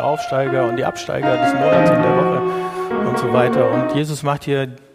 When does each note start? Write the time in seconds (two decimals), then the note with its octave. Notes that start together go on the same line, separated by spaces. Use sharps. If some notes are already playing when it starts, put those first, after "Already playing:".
Already playing: F5
0.46 F4
1.23 D#4 F5
1.42 C#4
1.61 C4 D#5
1.72 F3
1.80 D#3
1.99 F3 F#4
2.39 F#4
2.77 F#4
2.91 A#3
2.95 G#3
3.14 A#3
3.34 A#3
3.53 C4
3.73 D#4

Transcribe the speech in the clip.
Aufsteiger und die Absteiger des Monats und der Woche und so weiter. Und Jesus macht hier